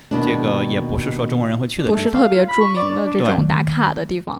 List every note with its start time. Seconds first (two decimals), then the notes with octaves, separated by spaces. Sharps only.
0.11 D#2 B2 D4
1.77 D4
1.90 A3
2.14 F5
2.35 F4
2.49 B5
2.61 C#6
2.76 D5
2.90 D4
3.05 D4
3.38 D#3 F#3 A3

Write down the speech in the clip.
这个也不是说中国人会去的地方，不是特别著名的这种打卡的地方。